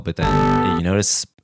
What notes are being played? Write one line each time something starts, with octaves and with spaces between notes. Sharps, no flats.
G1 B3 G4 A4